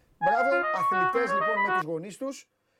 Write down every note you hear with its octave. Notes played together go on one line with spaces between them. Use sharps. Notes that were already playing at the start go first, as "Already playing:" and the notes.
G#5
F5
F4
D#5
C#6
F#4
C4
C#5
D#5
B5
F#4